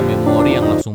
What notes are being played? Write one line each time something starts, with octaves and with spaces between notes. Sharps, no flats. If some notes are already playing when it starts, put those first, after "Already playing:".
Already playing: F2 D3 F3 G4
D4
D4
D4
D#4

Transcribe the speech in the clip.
memori yang langsung